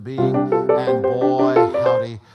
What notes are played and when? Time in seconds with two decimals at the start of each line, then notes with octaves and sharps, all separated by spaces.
0.18 C2 F4
0.21 C3
0.34 D4 G4
0.52 F4 A4
0.69 A4 D5
0.87 G4 C5
1.04 G4 C5
1.21 D4 G4
1.38 D4 G4
1.56 F4 A4
1.74 D5
1.86 C5